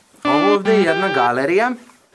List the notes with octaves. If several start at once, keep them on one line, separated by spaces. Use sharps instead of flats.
D4
G3
G4